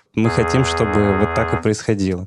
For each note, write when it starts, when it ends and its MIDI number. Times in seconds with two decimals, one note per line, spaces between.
0.24 1.57 40
0.24 1.57 68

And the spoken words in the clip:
Мы хотим, чтобы вот так и происходило.